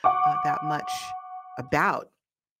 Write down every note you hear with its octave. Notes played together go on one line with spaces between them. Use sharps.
F#5 C#6 D6